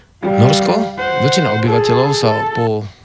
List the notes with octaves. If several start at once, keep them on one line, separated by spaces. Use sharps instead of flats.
G3 F5
C5 F#5
G#4 A4
A4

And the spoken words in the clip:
Norsko, väčšina obyvateľov sa po